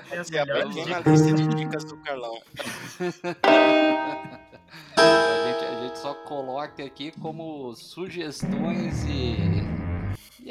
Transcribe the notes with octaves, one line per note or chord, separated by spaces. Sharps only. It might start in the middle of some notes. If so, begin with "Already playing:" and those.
D#3
D#4 G4 E5
E4 G#4 A#4 G5 A5
D3 F#3 G3 A#3
D#2 A#2
G2 E3 F#3
D#1 D2 G#2 E3
F2
G1